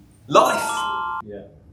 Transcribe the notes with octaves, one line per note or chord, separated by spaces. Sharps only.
F6
A#5
A5
D6
C6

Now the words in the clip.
life. Yeah.